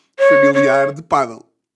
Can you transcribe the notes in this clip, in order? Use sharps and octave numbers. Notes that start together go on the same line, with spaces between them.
C#5
C#5